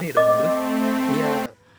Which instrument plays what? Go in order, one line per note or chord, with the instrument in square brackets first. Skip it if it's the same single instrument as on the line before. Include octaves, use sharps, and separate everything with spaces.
[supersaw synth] A3 C4 [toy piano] D#5 D6